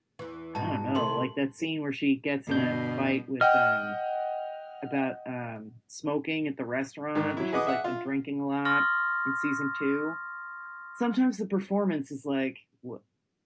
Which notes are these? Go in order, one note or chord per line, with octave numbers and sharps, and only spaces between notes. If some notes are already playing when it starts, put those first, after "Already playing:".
E2 E3
G#2 B2 D#4 A5
C3 D#3 A3 C6 F#7
G1 B2 D4 G6
D#5 F#5 G5 F6
G#2 D#3
F#3 E4
G#4 B4 D#5 F#5 D6 D#6
G#4 E5 F#5
F4
C6 C#6 D#6 F6 A6 A#6